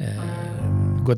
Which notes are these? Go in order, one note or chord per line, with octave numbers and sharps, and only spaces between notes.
F3
G1